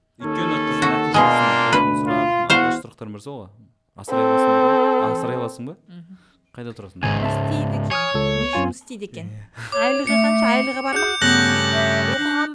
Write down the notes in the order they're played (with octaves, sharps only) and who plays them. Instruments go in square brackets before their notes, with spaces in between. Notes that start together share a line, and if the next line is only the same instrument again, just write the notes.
[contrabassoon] D#2 [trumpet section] C#4 A4
[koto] F#4
[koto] B2 G#3 [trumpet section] A#3 D4 F4
[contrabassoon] D2 [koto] B4
[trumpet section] F4
[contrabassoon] E2 [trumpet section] F#4 [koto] C5 F5
[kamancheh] C4 A4
[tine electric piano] G#1 G#5 [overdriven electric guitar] C#2 G#2
[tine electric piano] E5 A5
[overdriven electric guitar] C#5 [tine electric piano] G#5 D#6 F6
[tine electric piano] C#2 A4
F#2 F4 G#5
[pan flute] C#5 [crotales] D6
[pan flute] A3 [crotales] C#7
[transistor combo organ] F#4 [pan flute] G#4 [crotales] G6 C#7
[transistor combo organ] G2 C#3 A3 [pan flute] B3 [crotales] F#6 A#6 F#7
[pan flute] E5
D4